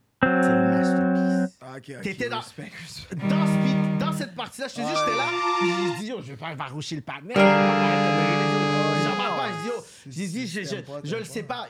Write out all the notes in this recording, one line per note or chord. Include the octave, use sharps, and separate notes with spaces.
F#3 C4
D#3 G3
F4 A5 A#5 D6
D3 G3 G#4 A#4 F5